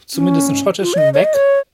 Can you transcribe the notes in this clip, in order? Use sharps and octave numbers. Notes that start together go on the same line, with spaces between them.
C#4
F4
C#5
D#5
C#5
D#5
C#5